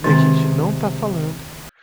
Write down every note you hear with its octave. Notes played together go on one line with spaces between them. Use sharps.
C3 D#3 G#3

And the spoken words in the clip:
E aqui a gente não está falando